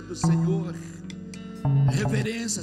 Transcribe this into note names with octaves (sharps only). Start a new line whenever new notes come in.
E3
C#3
C3
C3